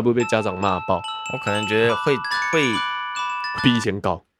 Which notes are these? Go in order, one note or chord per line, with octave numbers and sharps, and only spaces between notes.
A5 E6 E7
A5 E6 E7
A5 E6 F#7
E7
A5 E6 E7
F#7
E7
B5 D6 F#6
G#6
B5 D6 F#6 A6
C#7
D7
D7
B5 D6 F#6 F#7
B5 D6 F#6 E7
E7
A6
A5 D6 F#6 A6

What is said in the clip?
不会被家长骂爆？我可能觉得会会比以前高，